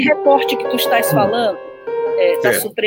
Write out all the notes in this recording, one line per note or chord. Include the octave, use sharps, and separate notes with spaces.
G4
A#4
B4
C#5
C#5
C5
A#4
A#4
C5